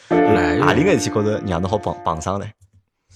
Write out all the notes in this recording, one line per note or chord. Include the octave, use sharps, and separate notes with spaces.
F3 D4 A4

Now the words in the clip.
就何里个事体觉着让侬好膨膨胀呢？